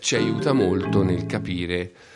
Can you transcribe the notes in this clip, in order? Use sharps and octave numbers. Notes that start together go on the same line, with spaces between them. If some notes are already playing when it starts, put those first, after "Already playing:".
D3 F3 A3 C4 D#4 F#4
G4
G#4
A2 E3 G#3 C#4